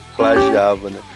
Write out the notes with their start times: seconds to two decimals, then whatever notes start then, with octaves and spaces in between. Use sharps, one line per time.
0.20 C#4
0.36 G4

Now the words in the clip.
plagiava, né?